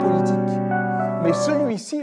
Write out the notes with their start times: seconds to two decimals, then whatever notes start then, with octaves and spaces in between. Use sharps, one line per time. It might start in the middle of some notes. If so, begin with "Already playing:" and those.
Already playing: B2 G3 C#4 F#4 G5
0.71 F#5
1.00 E5
1.24 C#5
1.29 D5